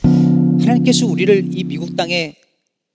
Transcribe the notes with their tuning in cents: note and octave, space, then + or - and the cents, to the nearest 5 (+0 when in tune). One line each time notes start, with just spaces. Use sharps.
D3 -40 F3 +0 B3 +0